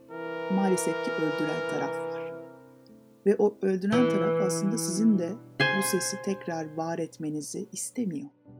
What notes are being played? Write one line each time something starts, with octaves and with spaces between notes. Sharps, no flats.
E3 A#4
E3
C5 G#5 C6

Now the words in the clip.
maalesef ki öldüren taraf var. Ve o öldüren taraf aslında sizin de bu sesi tekrar var etmenizi istemiyor.